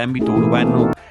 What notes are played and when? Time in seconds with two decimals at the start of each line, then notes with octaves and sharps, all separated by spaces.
0.19 A3 C#4 D#4 E4 G4 G#4
0.34 B2 E3 A3 A#3 E4
0.52 A#3 C4 B4
0.64 A#3 C4 A4
0.78 B3 D#4 F#4 A4 A#4